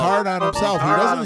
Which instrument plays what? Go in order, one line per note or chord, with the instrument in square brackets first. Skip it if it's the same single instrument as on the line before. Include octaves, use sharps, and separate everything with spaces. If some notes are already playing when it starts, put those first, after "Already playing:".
[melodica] G4 A#4
F#5 G5
G3 G4 C6 D#6
D5 A5 A#5
D#5 G#5
G#4 C5 F5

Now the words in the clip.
hard on himself. hard he doesn't.